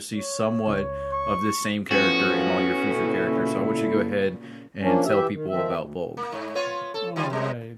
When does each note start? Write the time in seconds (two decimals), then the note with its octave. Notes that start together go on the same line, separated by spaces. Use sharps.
0.16 C#5
0.67 C#2
1.12 C#6
1.91 A2 F3 B3 C#4 F#4
2.87 A#2 C#3 E4 A4
4.81 F3 A#3 C#4 D4
5.05 E3 G4 E5
5.32 D#3
5.49 D#3 F3 C4 E5
5.75 D2
6.17 A#3
6.32 G#2
6.55 B3 F4 C#5
6.94 A4
7.16 D#3 G3 F4
7.30 F#2 G3